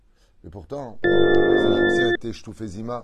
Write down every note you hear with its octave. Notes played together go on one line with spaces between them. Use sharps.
G1 G#2 F4 A6